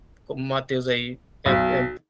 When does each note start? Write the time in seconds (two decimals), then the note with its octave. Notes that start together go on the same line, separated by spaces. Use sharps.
1.46 B1